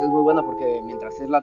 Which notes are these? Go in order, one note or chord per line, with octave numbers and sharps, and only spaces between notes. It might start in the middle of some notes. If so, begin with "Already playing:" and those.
Already playing: D#4 F#4 A4 C5 F#5 G#5
G#5
E4 G#4 C5 A5
F#4 A4 C5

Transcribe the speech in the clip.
es muy buena porque mientras es la